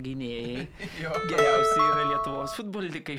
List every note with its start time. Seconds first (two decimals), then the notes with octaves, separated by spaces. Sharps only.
1.14 A4
1.38 A4 E5
1.79 C#6